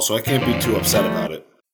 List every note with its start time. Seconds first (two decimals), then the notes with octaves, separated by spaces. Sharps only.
0.27 C3 F5
0.41 F2 D#3 C#4 C5 D5
0.64 F3
0.92 E3 G3 A3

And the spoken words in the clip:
So I can't be too upset about it.